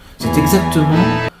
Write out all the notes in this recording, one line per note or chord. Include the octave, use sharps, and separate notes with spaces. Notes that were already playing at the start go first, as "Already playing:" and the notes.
E2 E3 G#5
A#2 D#4 E4 A4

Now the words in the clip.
C'est exactement